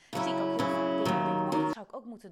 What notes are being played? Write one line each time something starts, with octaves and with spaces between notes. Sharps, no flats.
C#3 F#3 C#4 E4
C#3 F#3 C#4 E4
D#2 D#3 F#3
D#3 F#3